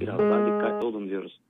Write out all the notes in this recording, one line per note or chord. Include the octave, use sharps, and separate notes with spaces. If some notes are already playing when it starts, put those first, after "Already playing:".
G#3 G#4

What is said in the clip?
Biraz daha dikkatli olun diyoruz.